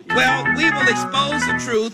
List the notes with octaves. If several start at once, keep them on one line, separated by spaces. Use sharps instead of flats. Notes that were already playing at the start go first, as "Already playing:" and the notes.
E2 A4
C#3 A4
E2 A4
C#2 A4
G#4
B2 F#4
G#4
F#3
C#2
E2 A4
B4
B2 A4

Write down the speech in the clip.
Well, we will expose the truth.